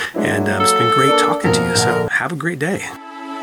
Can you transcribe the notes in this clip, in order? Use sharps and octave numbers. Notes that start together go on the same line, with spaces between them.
F#3 G#3 A#3 D4 E4
A4 E6
A#3 D4
F2 B2 A#3 A#4
A#1 D3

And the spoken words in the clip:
And um, it's been great talking to you. So have a great day.